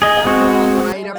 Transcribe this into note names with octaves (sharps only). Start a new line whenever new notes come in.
G#4 D#5
G#3 C4 F#4